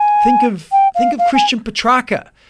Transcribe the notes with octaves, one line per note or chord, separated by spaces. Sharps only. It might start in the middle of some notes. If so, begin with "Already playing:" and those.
Already playing: G#5
G5
F5
F5
G#5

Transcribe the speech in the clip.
think of think of Christian Petracca.